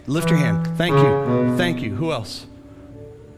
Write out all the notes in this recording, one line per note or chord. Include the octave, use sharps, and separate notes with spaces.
E3
C#3
B2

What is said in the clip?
Lift your hand. Thank you. Thank you. Who else?